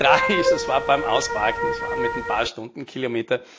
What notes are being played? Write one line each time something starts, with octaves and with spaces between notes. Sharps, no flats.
C5
B4
A#4